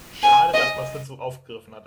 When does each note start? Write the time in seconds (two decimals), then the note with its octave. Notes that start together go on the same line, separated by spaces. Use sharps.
0.23 G#5
0.54 D#5